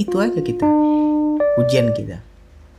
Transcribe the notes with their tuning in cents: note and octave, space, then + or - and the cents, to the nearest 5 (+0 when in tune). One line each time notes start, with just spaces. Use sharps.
F4 +25
D4 +45
D5 -10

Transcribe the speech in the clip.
itu aja kita ujian kita